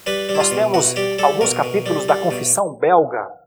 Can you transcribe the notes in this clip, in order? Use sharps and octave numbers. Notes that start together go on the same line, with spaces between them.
G3 B4
G3
E4
F4
B2
B2 F#4
G3 G4
G3 A4
B2 A#4
B2
G3
G3
B2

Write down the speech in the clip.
nós temos alguns capítulos da Confissão Belga